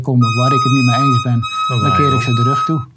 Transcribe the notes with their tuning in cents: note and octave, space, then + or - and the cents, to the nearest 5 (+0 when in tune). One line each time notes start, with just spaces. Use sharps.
D#6 +15
D#6 +40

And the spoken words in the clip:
komen waar ik het niet mee eens ben, dan, dan keer ik ze de rug toe.